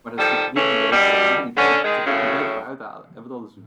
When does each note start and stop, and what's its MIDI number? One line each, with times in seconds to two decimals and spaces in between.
0.18 0.45 51
0.18 0.45 53
0.18 0.45 55
0.18 0.45 69
0.56 0.91 49
0.56 0.91 52
0.56 0.91 57
0.56 0.91 61
0.92 1.42 42
0.92 1.42 47
0.92 1.42 55
1.57 1.78 50
1.57 1.78 61
1.83 2.02 51
1.83 2.02 56
2.05 2.57 42
2.05 2.57 45
2.05 2.57 49